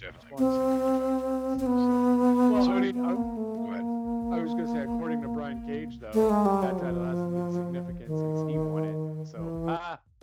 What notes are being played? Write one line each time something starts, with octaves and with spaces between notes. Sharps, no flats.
C4
C4
B3
B3
A#3
A3
A#3
A3
G#3
G3
F#3
F3
D#3
E3